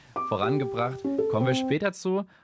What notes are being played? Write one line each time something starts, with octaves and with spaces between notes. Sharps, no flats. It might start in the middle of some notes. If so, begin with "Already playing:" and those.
D6
G4
C#4
A4
C4